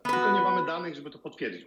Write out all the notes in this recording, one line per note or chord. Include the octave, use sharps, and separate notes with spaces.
B3 F#4 B4